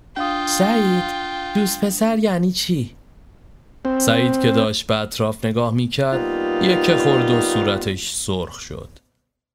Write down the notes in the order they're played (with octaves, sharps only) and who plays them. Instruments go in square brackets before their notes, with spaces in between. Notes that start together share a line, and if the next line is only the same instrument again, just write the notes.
[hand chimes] D4 F5 D#6 [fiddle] F4 [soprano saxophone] G5
[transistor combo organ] C4
[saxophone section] G3 A#3 B3 D#4 F4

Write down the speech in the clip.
سعید دوست پسر یعنی چی؟ سعید که داشت به اطراف نگاه می‌کرد یک خورد و صورتش سرخ شد.